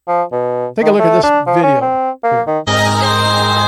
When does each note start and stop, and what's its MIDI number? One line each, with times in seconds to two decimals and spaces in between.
0.08 0.23 53
0.32 0.67 47
0.82 0.93 51
0.99 1.21 57
1.23 1.40 62
1.47 1.59 53
1.63 1.77 61
1.82 2.10 60
2.24 2.42 58
2.47 2.59 51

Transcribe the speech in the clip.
Take a look at this video here.